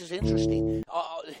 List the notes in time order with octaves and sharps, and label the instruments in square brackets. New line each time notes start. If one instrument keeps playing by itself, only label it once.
[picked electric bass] D2 [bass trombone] A2